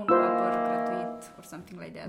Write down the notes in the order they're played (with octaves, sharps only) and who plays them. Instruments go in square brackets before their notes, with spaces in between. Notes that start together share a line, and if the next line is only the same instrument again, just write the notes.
[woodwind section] D#3 E3 A#3 [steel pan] E4 F4 C5 [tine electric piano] E6